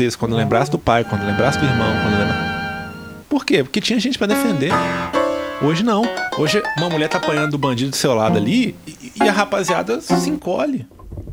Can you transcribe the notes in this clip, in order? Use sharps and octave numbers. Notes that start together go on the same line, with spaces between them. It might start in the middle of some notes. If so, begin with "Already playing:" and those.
C#2
C#3
F#4
D3
F2 G#2 D#3 A#3 G5 F6
C#4
C2 F2 D5 D#6
D4 E4 C5 C#5
F#3
F#5
C5
D#5
A5
G4
D#3
A#4
D#4
F5
B5
G2 F3 A#3
C#4 F#4 F5 G#5
A5 C#6 B6 E7
F3 C4 C#4 F4 F#4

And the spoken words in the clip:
vezes quando lembrasse do pai, quando lembrasse do irmão, quando lembrasse. Por quê? Porque tinha gente para defender. Hoje não. Hoje uma mulher tá apanhando do bandido do seu lado ali e a rapaziada se encolhe.